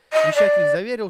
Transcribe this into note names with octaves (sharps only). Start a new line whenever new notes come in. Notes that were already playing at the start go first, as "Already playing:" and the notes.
D#5
D5